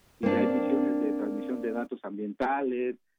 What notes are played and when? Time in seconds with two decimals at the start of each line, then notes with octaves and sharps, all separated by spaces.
0.23 A#3 C4 D4